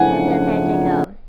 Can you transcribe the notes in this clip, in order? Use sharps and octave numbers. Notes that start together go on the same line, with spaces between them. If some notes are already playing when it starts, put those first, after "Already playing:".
Already playing: F2 C#3 F3 A3 D4 F#5 G#5